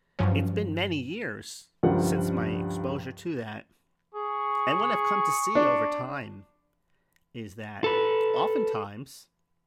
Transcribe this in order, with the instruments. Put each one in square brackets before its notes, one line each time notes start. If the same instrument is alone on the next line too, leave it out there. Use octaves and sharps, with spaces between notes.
[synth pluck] G2 F3 F#3 C#4
[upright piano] C#2 G2 F3 G3 A#4 F#5
[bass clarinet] G#4 [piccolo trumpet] C#6
[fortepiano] D4
[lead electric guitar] A4 B4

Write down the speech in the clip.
it's been many years since my exposure to that. And what I've come to see over time is that oftentimes